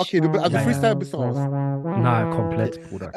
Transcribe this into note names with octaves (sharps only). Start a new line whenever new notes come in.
D#3
C#3
B2
C#3
C#3
E3
G3
E3
E3